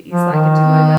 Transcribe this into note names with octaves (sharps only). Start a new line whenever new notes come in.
F3
D#3